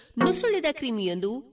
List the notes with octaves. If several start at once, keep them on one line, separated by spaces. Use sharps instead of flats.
F3 A#3 F#4